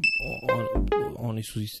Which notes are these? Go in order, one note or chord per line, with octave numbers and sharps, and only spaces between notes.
E7
C5
G1
G#4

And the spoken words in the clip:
on, oni su,